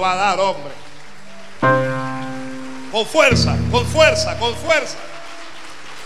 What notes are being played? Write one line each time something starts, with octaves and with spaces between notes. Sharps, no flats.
C3 C4
E2 A#2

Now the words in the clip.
va a dar, hombre. Con fuerza, con fuerza, con fuerza.